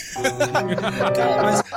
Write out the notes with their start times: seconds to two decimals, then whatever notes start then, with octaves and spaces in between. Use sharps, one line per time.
0.16 B2 G5
0.57 G3 D#5
0.98 C3 D5
1.17 G4
1.26 G#4
1.40 F3 G#3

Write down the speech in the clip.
Cara, mas,